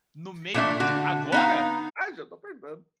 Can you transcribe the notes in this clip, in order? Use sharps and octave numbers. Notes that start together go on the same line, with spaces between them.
A#2 A3 D4 E5
D3 F#4
B3 D#4 F5